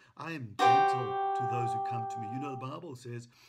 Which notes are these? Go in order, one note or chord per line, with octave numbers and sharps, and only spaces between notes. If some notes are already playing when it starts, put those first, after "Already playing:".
F#4 G4 C5 G5